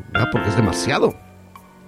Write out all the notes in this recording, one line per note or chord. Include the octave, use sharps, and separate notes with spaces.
D#4 F5
C4 E4 F4 A4 A#4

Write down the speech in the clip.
¿verdad? Porque es demasiado.